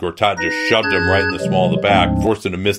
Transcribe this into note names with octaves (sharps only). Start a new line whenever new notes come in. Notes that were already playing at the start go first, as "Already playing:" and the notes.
D#4 B4 A#6
F#2 G#4 A5 F#6 G#6
C3 E3 F#3 G#3
D2 G#2 F3 G#3 C4 D4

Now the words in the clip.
Gortat just shoved him right in the small of the back, forced him to miss